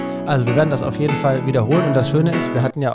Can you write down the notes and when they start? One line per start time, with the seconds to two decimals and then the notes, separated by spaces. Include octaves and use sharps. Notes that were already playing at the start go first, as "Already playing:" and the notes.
Already playing: B2 F#3 C#4 E4 G#4
0.47 A2 F#3 B3 D4
1.08 E3 G#3 B3 D4 A4
1.71 C#3 E3 A3
2.32 B2 G#3 B3 E4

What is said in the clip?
Also wir werden das auf jeden Fall wiederholen und das Schöne ist, wir hatten ja